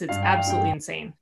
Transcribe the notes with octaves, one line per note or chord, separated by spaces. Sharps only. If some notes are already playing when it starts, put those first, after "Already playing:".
G2 F5
G5
F5
G2 G5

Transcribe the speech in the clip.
It's absolutely insane.